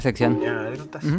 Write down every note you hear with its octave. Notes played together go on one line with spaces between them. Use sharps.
D#4 E4 G4 C5 G5 A5
F#4 G#4 A#5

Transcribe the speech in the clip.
sección. Eran anécdotas.